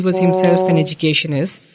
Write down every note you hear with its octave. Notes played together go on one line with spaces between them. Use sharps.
F#3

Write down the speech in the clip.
was himself an educationist.